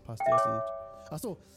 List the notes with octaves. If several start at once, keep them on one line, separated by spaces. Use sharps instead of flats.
G5
E5
D6
C#5